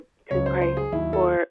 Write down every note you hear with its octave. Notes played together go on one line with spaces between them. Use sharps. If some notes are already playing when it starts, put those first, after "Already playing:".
C#2 C#3 F#3 C#5
C5
C5
G#4
D#2 D#3 F#3 E4
A4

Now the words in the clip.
to, to pray for